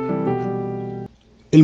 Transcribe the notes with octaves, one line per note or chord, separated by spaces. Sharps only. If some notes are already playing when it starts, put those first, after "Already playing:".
Already playing: C3 A4
E3 G3
B2 G4
G3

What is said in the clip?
El